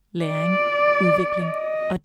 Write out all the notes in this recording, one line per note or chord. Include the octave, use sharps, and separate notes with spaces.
D5
D#5